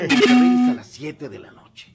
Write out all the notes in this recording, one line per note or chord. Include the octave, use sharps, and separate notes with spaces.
C#4
B3
G#4
B3